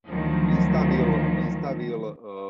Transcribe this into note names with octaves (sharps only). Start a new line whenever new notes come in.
D2 D#3 F3 F#3